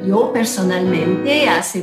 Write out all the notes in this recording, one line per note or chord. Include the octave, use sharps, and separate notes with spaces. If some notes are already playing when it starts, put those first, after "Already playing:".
Already playing: D#3 G#3 B3 D#4
C#4
B3
C#4
A2 G#3 B3 D#4
D#4 F#4
B3 D#4